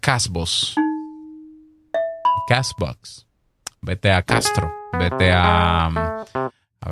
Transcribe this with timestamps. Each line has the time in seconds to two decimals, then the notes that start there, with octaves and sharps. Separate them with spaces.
0.77 D#4
1.94 E5
2.25 B5
4.30 A1
4.45 G#4
4.94 B3
5.11 C3
5.44 G#3
5.96 A3
6.35 C3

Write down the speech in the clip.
Castbox, Castbox, vete a Castro, vete a, a